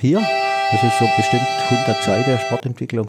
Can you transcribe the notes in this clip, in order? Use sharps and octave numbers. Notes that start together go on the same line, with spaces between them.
G4 E5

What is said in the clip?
hier. Das ist so bestimmt 100 Seiten Sportentwicklung